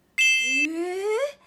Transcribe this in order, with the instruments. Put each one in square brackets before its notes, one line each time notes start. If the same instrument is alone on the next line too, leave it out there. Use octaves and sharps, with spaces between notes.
[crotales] C7 E7 G7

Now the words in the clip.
诶，